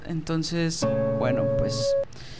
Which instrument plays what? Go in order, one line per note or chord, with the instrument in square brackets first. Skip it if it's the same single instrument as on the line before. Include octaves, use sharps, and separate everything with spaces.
[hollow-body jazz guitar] A#2 C#3 A3 [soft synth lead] C#5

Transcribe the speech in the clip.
Entonces bueno pues